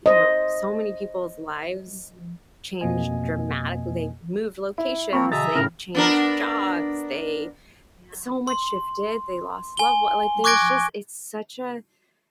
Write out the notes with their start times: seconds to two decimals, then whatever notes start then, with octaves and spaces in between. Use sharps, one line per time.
0.06 C5 D#5
2.81 F2 B2 A#3 D#5 G#5
4.78 E4
5.13 A#3 C4 A#4 C#5 A5 B5 C#6
5.32 B2 D3 G#4 E5 A#5 A6
5.55 A2 C#3 A#4 F6
5.95 B3 D4 A#4
8.47 C6
9.77 G#5 G7
10.44 C#6 D6 F#6 G#6 A#6 D7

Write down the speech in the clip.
You know, so many people's lives Mhm. Changed dramatically. They moved locations, Mhm. they changed jobs, they Yeah. so much shifted. They lost loved one. Like there's Mhm. just it's such a